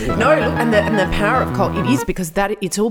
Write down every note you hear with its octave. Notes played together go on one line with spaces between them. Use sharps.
E2 E5
F#5
D#3
F#5
E2 G#5
D#3 G#5
E2 F#5
A#5
D#3
G#5
E2
D#3
E2 E5
B2
E2
C#5
B2 B4
A#4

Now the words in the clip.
You know. No, look, and the and the power of cult it is because that it's all